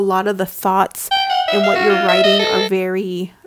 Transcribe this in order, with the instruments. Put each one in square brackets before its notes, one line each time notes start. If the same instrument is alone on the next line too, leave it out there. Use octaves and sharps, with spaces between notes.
[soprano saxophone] G5
F#5
E5
F5
F#4
F4
E5
D#5
A4